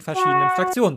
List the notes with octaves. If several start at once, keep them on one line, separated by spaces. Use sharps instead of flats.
F#4